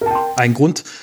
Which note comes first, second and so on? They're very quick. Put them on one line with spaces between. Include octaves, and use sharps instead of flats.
A#4 A5 G5 C6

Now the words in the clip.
Ein Grund,